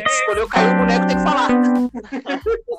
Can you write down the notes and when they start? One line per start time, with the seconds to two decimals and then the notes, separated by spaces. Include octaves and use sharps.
0.06 D#5
0.56 F#3 C4 D4 G4
1.49 B3